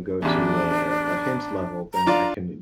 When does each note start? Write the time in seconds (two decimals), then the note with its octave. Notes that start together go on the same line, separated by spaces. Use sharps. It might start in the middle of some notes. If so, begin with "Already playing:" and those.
0.22 A1 E2 D4
1.94 A#5
2.07 D4 F4 D5